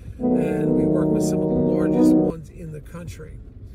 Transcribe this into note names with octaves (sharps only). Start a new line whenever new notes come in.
D#2 D#3 F#3 A3 B3
B3
A3
B3
B3 D#4